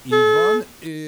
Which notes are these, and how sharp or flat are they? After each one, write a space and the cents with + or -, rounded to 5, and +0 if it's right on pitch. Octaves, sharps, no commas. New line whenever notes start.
A4 -40